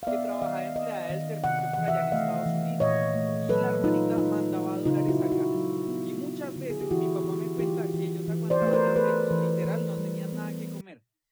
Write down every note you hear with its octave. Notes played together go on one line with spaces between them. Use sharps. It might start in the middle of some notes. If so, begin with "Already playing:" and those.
F5
B3 D5 E5
D#3 D#5 F5
B3 D#5 F5
D#3
C3 F#5
F#5
F#5
E3
E5 F#5
F#5
A3 D#5 F5
E3
A#2 C#5 D#5
A3
F#3 A4 B4
F#3 D#4 F4
G#3 D#4 F4
F3
C#3 D#4 F4
E4 F#4
C#3
E4 F#4
F#3
B3
B3
D3
G#4
G4
E3 E4 F#4
E3
E3 F4 G4
E3
E3
C5 D5
A3
B4
A#4 C5
A3 A4 B4
E3
E3
G3
B3